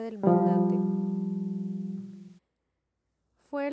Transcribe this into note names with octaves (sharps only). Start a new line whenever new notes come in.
F3 G3